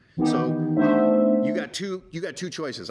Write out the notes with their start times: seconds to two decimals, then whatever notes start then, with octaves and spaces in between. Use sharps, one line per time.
0.17 D#3 E3 B3 D#4 G4
0.77 A3 B3 D4 D#4 C5 E5